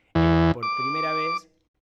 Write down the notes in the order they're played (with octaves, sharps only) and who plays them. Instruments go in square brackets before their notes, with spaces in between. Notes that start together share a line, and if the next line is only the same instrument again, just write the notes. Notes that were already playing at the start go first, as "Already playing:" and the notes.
[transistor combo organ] E2
D6